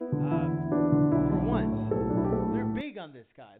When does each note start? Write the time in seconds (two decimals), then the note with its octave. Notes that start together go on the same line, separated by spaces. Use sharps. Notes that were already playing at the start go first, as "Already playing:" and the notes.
Already playing: B3 E4
0.12 D3
0.31 E2 E4
0.51 E2
0.72 B3 D4
0.92 D3
1.12 B1 E4
1.31 B1
1.52 A3
1.72 A2
1.91 B1 A4
2.10 D4
2.13 B1 E4
2.24 G4
2.32 A3 A4
2.52 A2